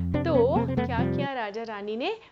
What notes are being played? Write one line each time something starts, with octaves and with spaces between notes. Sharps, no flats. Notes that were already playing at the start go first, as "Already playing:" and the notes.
Already playing: F2
C3 C4 D4
F2 B3 C#4
C3 A#3 C4
C4
F2 A3 B3
C3 F3 G3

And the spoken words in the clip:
तो क्या किया राजा रानी ने?